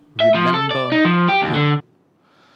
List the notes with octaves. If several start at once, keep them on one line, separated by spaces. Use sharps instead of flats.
E5
F3
A4
D5
D#4
F3
G4
D#2
D3